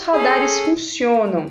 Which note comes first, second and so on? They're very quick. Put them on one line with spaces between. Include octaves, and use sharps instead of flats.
G#4 C#4 A4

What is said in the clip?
radares funcionam,